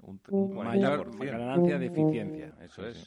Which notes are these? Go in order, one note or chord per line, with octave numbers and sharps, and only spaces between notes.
G3
G3
F3
D#3